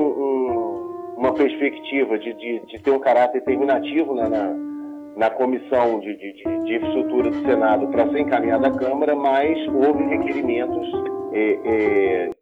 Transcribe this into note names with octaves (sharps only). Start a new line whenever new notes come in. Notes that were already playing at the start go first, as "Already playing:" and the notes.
Already playing: F#4
F4
D#4
D4
D4
E4
D#4
D4
C#4
C#4
D4
D4
C#4
C4
C#4
D#4
D4
C#4
E4
F4
E4
F4
G4
G#4
G4
F4